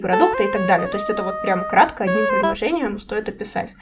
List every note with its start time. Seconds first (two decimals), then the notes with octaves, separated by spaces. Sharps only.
0.13 A4
0.35 C5
0.56 C#5
0.78 D#5
0.85 C#5
0.93 D#5
2.07 C#5
2.29 C5
2.43 E4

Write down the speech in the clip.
продукта и так далее. То есть это вот прям кратко, одним предложением стоит описать.